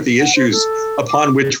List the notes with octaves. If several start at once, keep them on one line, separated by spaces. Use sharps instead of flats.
F#5
C5
A4
D6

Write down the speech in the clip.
the issues upon which